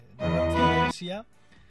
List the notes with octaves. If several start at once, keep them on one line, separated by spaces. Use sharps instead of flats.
E2 D#5
E3 B3 B4